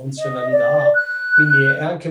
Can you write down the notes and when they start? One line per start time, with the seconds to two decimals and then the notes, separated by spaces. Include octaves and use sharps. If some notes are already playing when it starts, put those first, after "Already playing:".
0.18 D#5
0.52 D5
0.94 F#6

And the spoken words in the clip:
funzionalità. Quindi è anche